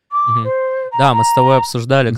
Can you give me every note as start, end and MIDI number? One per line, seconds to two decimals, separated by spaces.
0.12 0.42 86
0.44 0.88 72
0.92 1.06 82
1.12 1.62 82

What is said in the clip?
Мгм. Да, мы с тобой обсуждали, Мгм.